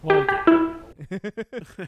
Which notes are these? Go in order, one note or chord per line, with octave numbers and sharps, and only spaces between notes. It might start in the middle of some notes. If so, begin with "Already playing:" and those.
G4
G4
E4